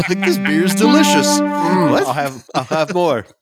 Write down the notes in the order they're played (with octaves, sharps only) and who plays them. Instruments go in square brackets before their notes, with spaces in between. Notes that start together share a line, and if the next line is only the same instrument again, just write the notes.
[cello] G3
[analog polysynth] D4